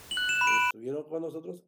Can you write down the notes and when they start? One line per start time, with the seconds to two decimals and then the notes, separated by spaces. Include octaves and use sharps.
0.11 F#7
0.17 F#6
0.29 E7
0.41 B5
0.47 D7